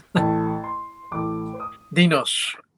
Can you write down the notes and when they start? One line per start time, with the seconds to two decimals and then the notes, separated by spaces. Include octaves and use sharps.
0.16 A1 A2 A3 A5
0.64 C6
1.11 A1 A2 A3 D6
1.60 D#6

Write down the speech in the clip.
Dinos,